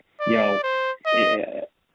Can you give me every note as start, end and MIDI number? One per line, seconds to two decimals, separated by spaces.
0.21 0.59 74
0.63 0.91 72
1.06 1.34 75